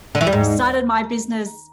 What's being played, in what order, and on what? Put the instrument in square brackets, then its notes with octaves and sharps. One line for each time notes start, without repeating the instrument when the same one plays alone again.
[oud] D3
E3
G3
G#2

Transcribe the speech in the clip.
I started my business